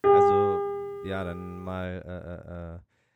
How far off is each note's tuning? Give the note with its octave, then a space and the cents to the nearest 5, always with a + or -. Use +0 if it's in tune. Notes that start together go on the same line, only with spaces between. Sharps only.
G4 +45